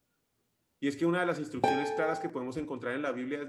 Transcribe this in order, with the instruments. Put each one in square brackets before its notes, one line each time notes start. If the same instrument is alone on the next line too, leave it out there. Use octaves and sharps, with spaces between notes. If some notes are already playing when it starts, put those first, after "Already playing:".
[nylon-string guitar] A4 G#5 [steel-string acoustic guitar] G5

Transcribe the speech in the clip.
y es que una de las instrucciones claras que podemos encontrar en la Biblia es